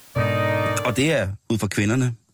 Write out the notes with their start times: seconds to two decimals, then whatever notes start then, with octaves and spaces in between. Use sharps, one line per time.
0.16 G#2 B2 D3 D#3 D#4 D5